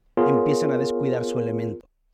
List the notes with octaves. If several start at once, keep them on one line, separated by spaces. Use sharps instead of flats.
B3 F4 G#4 A#4 C#5